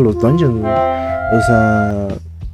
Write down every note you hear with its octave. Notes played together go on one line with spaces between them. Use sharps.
F4
C4 E5
F5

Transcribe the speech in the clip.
los dungeons, O sea,